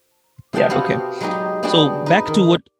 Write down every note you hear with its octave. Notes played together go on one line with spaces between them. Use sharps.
C3 G#4 F#5 G5 A5 C6
B3 C4 F#4 G4 C#5 F5
F#3 G#3 B3 D#4 G4 G#4
B3 D4 F#4 G#4 G5 A5
D#4 B4
D#3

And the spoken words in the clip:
Yeah. Okay. So back to what